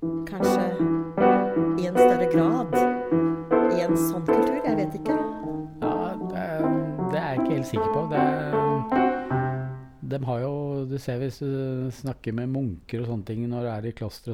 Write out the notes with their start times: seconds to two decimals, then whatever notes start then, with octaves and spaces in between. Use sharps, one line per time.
0.02 E3
0.40 G3 B3 F#4
0.79 E3
1.17 G3 B3 F#4
1.56 E3
1.95 B3 F#4 B4
2.34 E3
2.73 B3 F#4 B4
3.12 E3
3.51 B3 E4 A4 C5
3.89 E3
4.28 B3 E4 A4 C5
4.67 D#3
5.05 A3 D#4
5.43 D#3
5.82 A3 D#4
6.21 F#3
6.59 C4 E4
6.99 F#3
7.37 C4 E4
7.76 A3
8.15 C4 F#4
8.53 A3
8.92 C4 F#4
9.30 C3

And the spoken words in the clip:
kanskje i en større grad i en sånn kultur? Jeg vet ikke. Ja, det, er- det er jeg ikke helt sikker på. Det, de har jo, du ser hvis du snakker med munker og sånne ting når du er i kloster